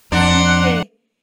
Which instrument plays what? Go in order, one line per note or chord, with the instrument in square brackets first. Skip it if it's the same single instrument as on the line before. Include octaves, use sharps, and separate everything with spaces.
[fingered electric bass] F2 [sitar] D4 [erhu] F#5 [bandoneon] A#5 C6